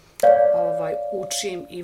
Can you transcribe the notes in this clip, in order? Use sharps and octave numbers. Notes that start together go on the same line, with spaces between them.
C#5 D5 F5